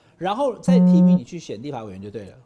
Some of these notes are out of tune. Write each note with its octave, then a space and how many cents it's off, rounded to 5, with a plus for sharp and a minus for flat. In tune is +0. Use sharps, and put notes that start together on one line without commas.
F#3 -45